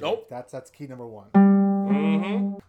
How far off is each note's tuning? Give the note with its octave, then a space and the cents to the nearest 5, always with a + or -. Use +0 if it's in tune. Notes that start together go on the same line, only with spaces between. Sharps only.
G3 +10
G3 +40